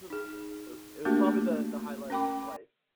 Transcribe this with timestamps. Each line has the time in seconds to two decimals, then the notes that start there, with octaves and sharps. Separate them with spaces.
0.10 D#4 G#4
1.05 A3 A#3 D4 F#4 G4 A#4
2.10 C#4 A#4 G5 B5 D6